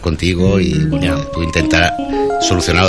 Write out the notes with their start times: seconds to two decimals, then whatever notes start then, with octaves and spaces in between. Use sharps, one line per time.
0.39 F#3
0.73 D#3
0.92 C#4
1.08 C#5
1.35 C6
1.59 D#4
1.79 F5
1.99 C#4
2.13 G#4
2.30 F5
2.42 E4
2.61 G4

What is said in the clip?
contigo y bueno, Ya. tú intentar solucionar o